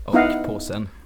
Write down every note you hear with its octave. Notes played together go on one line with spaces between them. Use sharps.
B3 D#4 E4 D#5 F5 F#5